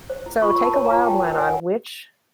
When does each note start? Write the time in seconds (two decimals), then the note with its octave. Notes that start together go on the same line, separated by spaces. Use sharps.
0.10 C5
0.26 E4
0.42 F4 B5 C#6
0.58 A#4
0.63 A5 B5
0.74 C#5
0.85 G#5 A#5
0.90 F4
1.06 F4 G5 A5
1.21 A#4
1.38 C#5 F#5 G#5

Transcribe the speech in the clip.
So take a wild one on which